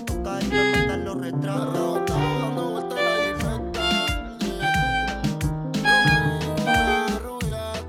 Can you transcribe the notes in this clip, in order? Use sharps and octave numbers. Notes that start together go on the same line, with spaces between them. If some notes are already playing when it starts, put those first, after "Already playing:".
Already playing: A#3
F3
C3
C3 G#4
A#3
F3
C3
D3
C4
F3
G4
D3 A#4
C4
F3
G4
F3 D5
D4
A#3
F3
F3 F5
D4
A#3
F3
D#3 G5
C4
G#3
D#3
D#3
C4
G#3 G#5
D#3
D#3
D#4
A#3 G5
G#4